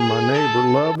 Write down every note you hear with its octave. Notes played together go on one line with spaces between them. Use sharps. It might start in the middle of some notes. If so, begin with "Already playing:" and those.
Already playing: G#4
A4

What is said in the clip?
my neighbor. Love